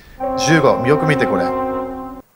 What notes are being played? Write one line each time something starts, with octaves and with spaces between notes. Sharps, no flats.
F#2 C4 C#5 G5